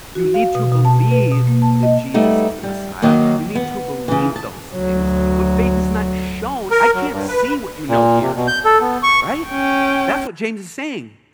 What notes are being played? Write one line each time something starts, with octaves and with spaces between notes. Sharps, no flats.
F#4
F5
B2
B2
A5
B4
B2
A#3
A5
D#5
G3 A3 B3 D#4
G3
D#3 F#3 A#3
B3
C#3 E3
A5
D2 F#3
A#4
F#3
G2
B4
A#2
C3
B2
G6
A4
B3
C#6
C#4 G5